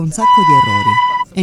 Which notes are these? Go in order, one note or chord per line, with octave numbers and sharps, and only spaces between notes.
B5